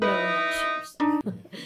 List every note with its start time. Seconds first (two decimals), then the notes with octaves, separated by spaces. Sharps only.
0.02 D#4 E4 B4 D#5
1.00 D4 D#4